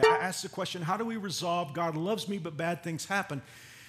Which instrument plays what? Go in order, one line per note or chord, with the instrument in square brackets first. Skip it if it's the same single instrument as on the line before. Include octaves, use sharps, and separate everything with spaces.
[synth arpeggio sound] A4 A#5 D6 F#6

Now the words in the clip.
I ask the question how do we resolve God loves me, but bad things happen?